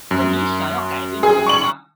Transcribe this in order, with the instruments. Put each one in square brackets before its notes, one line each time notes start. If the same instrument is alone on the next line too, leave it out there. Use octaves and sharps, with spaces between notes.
[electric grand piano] F#2
[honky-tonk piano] G#4
C#6 F#7